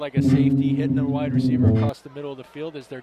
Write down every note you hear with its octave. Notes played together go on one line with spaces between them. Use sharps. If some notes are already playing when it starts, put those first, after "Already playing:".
C#3
C3
C#3
C3
B2
C3
B2
A2